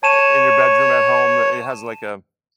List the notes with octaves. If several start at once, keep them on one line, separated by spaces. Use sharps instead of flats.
C#5 A5 D#7 E7